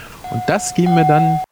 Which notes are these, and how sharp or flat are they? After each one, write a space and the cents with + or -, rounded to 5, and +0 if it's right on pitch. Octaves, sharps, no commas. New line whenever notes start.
F#5 -25
F#5 +15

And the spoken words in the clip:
Und das geben wir dann